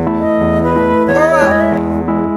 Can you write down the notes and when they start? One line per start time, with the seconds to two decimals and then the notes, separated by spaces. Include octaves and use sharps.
0.19 D#5
0.63 B4
1.07 C#5
1.19 D#5
1.31 C#5
1.51 D#5
1.61 E5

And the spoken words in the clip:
Oh,